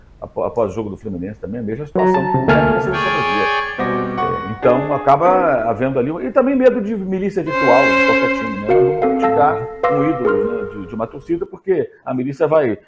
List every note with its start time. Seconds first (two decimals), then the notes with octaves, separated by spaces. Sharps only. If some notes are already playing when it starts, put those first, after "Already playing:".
1.96 F#3 A#5
2.14 A5
2.34 C3
2.48 D2 A3 A#3 G#5 A5 F6
2.93 G#4 C#5 D5 G5 G#5
3.78 B2 G3 C4 F#4 D6 A#6
4.18 F#5 C#6
4.62 D4 G#4
4.91 G#4
5.24 B3 C#4 D#4 F#4 B4
7.49 C#4 C5
8.69 F#4 A#4 F5 C#7
9.02 C4 A4 F5
9.22 A4 F5 A5 E6 A#6
9.83 B4 F5 C6 D6 E6 A#6
10.25 G#4 A#4 C6 F6